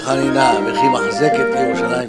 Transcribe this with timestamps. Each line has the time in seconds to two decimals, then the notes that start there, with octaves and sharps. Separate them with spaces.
0.12 F4 A#4
0.23 D#4
0.32 F5 A#5
0.52 G3 A#4
0.73 F5 A#5
0.93 A#4
1.12 D5 F5
1.32 A#3 A#4
1.53 C4 D5 F5
1.72 F3 A#4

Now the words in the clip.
חנינה, וכי מחזק את ירושלים